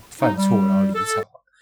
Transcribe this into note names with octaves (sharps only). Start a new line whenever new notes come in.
D#4
G3
A4